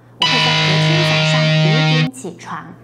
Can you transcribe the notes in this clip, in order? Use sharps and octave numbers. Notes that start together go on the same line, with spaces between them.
D#3 B5